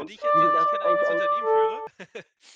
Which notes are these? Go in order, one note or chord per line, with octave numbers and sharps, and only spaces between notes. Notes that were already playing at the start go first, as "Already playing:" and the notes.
D5
D5
A4